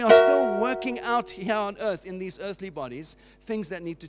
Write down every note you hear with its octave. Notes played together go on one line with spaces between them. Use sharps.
F#4 A#4 E5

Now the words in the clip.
are still working out here on earth in these earthly bodies things that need to